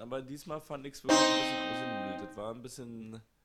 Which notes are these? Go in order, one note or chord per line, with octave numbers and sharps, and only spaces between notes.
C4 D#4